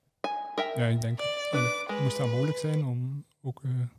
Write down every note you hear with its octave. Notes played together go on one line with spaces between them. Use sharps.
G#5
A#4 E5 G5
D5
D4 B4 D6
G#3 B4